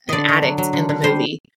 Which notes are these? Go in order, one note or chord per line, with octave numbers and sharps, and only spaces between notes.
D3 D5 D#5
D3
F#3
F#3
D3
D3
G3 C5